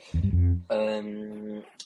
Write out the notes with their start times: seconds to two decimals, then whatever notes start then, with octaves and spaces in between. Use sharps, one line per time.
0.14 E2
0.23 G2
0.33 F2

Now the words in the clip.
Euh,